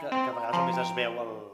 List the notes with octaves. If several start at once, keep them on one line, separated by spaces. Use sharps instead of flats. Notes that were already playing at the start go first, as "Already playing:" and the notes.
C4
A#5
F3 A#5
G5